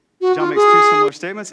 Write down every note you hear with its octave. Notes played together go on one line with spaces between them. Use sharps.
F#4
F4
G#4